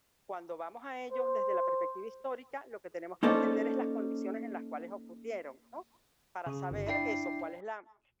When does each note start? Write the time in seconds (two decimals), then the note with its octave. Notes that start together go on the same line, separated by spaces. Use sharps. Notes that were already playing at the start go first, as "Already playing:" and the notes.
1.12 C5
3.23 A#3 C#4 D#4 A4 C5 D5
6.47 C#3
6.71 G1
6.87 D4 E4 D5 G5 C7